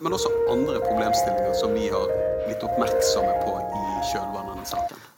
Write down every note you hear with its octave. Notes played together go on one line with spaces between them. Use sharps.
A#4
A#4
C5
C5
F5
G#5
F5
C5
C5
A#4
A#4
C5
D#5
F5
C5
A#4
C5
D#5
F5
G#5
A#5
G#5
F5
F5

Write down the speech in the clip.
men også andre problemstillinger som vi har blitt oppmerksomme på i kjølvannet av den saken.